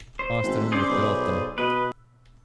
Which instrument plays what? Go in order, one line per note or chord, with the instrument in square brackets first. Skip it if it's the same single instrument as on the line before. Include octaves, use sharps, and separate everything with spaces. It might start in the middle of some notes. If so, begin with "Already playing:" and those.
[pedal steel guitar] C5
[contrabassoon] G#1
[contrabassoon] C#3 [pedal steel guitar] G#4 C5 D5
[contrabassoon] B1
[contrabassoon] B2 [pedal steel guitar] B4 D#5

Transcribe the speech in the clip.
aastanumbrit veel ootame.